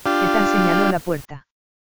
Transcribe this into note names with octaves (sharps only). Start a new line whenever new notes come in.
D4 F4 G4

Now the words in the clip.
Ethan señaló la puerta.